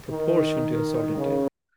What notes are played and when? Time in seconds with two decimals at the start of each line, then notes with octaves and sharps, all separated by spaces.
0.11 D#3
1.17 C#3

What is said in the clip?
proportion to your salt intake.